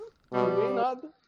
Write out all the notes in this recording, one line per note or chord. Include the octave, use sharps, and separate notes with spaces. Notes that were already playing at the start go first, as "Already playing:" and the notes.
B2 G3